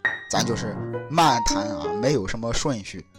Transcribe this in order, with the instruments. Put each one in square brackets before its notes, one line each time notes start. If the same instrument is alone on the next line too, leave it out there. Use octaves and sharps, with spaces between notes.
[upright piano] A#6
F#1
A#2
B4
A#5
D4
G#4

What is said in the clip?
咱就是漫谈啊，没有什么顺序。